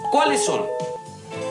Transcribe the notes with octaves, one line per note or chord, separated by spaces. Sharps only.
G#5
G#4
D#5
B4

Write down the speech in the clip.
¿Cuáles son?